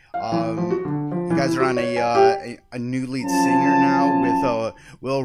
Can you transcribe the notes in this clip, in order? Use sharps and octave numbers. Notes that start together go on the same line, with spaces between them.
F5
E3
F3
F#4
D3
F3
E3
E4
F#4
C#5
G#5
G4
F#2 F3 C#4 G#5 A5